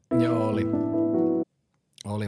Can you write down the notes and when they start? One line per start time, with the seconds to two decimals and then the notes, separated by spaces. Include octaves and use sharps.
0.11 B3 E4
0.32 E3
0.52 A2
0.73 A2 D4
0.93 B3 E4
1.14 E3 F#3 F#4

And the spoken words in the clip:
Joo, oli. Oli.